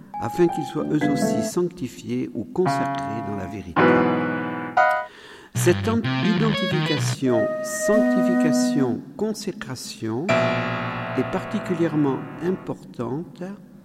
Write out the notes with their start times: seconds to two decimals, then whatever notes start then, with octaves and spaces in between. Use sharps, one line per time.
0.14 G#5
0.49 G5
0.80 D2
1.01 E1 D3 B4 F5 G#6 B6
1.22 A3 E5
2.66 C#3
3.76 G#2 B2 E3 F#3 B4
4.77 D#5 F5 F#5 B5
5.56 B1
5.71 G2
6.04 C3
6.23 F3
6.37 D#2
6.54 C#5
6.72 D#3
6.86 B4
6.97 B1
7.27 D#5
7.93 B3
10.29 A#1 B2 E5 D7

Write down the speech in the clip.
afin qu'ils soient eux aussi sanctifiés ou consacrés dans la vérité. Cette identification, sanctification, consécration est particulièrement importante